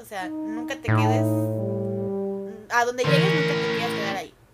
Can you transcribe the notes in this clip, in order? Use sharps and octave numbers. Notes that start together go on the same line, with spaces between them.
D#4
A2 D#4
G3
A2 D3 E3 C#4 A#4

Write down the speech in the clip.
O sea, nunca te quedes a donde llegues, nunca te quieras quedar ahí.